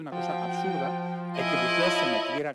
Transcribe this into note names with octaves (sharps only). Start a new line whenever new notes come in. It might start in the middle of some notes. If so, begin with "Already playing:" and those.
F3 F#4 G5
E4 G#4 D#5
C#5 A5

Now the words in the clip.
una cosa absurda el que Bruselas se metiera